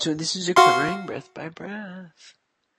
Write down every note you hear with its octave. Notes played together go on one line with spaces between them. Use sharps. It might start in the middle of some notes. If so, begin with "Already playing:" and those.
F#4 F5 C6